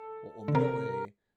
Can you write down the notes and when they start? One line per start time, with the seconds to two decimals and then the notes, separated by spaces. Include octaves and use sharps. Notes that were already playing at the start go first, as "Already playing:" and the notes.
Already playing: A4
0.48 D3
0.55 C3 A#4